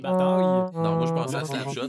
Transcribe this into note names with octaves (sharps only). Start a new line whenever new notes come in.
F#3
E3
C3
C#3
D#3
C#3
C3
C#3